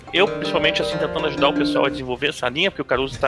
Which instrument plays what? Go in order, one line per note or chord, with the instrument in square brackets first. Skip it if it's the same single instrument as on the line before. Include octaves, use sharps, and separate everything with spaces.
[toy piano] G5
[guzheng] D3
[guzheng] D#3 [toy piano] A#4
[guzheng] G3 [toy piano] A#4
[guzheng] G3 [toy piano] D5
[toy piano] A#4
[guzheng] F3
[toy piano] D5
[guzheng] D#3 [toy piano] F4
[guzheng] F3 [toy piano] D4
[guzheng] D#3 [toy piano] D4
[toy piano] C5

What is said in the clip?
Eu, principalmente, assim, tentando ajudar o pessoal a desenvolver essa linha, porque o Caruso tá